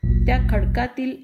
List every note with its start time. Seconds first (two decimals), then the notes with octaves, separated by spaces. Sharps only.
0.03 G#1 C#2 A#2 F#3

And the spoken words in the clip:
त्या खडकातील